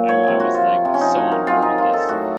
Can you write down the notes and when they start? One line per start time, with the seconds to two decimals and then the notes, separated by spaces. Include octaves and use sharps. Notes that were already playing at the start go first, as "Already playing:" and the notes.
Already playing: A#2 F#3
0.09 C#5
0.23 C3 F3
0.40 F#4
0.55 F4
0.85 C3 F3
0.94 C#4
1.01 D#4
1.16 F#4
1.32 A#4
1.47 C3 D#3 F#3 F4
1.62 D#4
1.78 F4
1.93 A4
2.09 A2 F#3 F#4